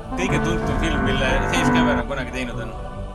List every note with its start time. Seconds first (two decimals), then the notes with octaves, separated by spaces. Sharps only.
0.11 C4
0.19 B3
0.28 D3 A3
0.61 G1
0.94 G2
1.27 G1
1.56 C4
1.61 D3 B3